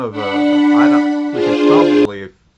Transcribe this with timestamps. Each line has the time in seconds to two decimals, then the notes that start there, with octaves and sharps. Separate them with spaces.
0.10 D4 F#5 B5
1.30 D4 F4 G#4 C5